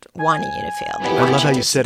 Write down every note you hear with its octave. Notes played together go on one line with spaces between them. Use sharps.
G#5
B3 E4 G4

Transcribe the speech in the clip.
wanting you to fail. They I love you how you said